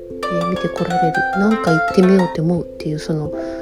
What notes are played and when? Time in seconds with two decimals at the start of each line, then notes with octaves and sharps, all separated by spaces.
0.23 D5
0.41 D6
0.56 C#5
0.77 A4
0.90 F#5
1.14 G5
1.33 F5
1.51 C4
1.67 F5
1.88 A4
2.03 A3
2.19 A#5